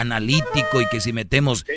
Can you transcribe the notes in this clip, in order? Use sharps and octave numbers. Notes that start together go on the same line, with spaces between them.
C5
D#5
B4
A4
D#5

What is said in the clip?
analítico y que si metemos